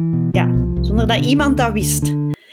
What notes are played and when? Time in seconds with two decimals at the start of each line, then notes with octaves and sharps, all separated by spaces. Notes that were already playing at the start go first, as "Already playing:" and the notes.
Already playing: E3
0.13 B2
0.34 B2 F3
0.55 C2
0.76 C2
0.97 B2
1.18 D3
1.39 D2
1.60 D2
1.81 D3
2.02 D3